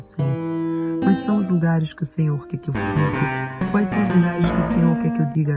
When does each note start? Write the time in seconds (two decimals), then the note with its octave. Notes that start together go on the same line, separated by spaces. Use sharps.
0.19 E3
1.02 C4
1.31 E5
2.75 G2
2.96 G2
3.13 C3
3.61 F#3
3.91 A#2
4.10 F3
4.43 A1
4.70 A#3